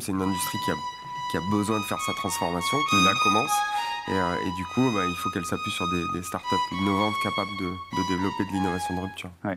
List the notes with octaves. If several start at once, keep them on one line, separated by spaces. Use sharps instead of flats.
B5
B5
D#6
C#6
A#5
C#6
D#6
D#6
G#5
A#5
B5
D#6
D#6
B5
C#6
B5
A#5
G#5